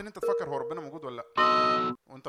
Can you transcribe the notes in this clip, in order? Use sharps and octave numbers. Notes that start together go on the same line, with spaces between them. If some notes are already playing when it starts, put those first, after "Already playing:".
A#4
B3 F#4 A4 D#5 C6 E6